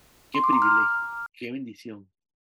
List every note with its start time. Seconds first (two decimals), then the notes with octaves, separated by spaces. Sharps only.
0.35 C6
0.44 D6
0.53 A#5
0.62 F6